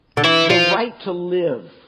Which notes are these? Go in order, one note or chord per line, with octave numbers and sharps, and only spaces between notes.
D3
E3 E4
F3 F4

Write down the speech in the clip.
the right to live